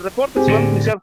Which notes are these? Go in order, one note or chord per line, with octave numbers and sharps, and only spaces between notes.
C4 G4 G#4
A2 D3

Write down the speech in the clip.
reporte, si van a utilizar